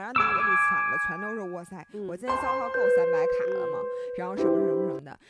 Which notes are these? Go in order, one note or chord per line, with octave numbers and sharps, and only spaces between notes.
G#5 D6 E6
C5 C6
B4 G6
E4 G4 C5